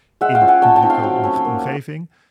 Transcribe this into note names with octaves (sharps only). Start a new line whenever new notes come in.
G#3 E5 F#5
F5 G5
C#4 F4
F#5 G#5
A3 G5 A5
G5 A5
C4 D#4
F5 G5
F#3
A3 C#4
A#3